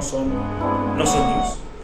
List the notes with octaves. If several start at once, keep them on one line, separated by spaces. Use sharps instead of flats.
G2 G#3 B3
C4 D4 E4
A#3 C#5 F#5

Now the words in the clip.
son, no son Dios.